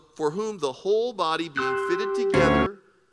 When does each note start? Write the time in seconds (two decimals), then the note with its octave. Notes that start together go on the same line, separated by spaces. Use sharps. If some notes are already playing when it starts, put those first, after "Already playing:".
1.57 G4 C6 E6 F#6
2.34 D2 C#4 D4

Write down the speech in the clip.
for whom the whole body being fitted together,